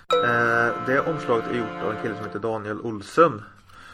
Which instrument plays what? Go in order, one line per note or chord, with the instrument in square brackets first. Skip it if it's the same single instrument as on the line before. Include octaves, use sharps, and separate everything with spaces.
[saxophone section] D3 F3 [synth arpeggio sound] B4 D7 [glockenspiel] E6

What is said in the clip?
Eh, det omslaget är gjort av en kille som heter Daniel Olsen.